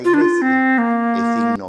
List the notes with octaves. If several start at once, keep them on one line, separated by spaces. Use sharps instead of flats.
F4
D4
F4
C4
A#3